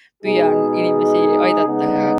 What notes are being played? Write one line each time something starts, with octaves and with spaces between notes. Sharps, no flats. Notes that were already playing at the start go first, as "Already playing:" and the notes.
B2 G#3 D#4 G#4
C#3 G#3 B3 D#4